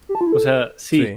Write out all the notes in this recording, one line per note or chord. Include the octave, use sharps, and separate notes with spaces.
G4
A5
F4
E4
A4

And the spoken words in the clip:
O sea, sí, Sí.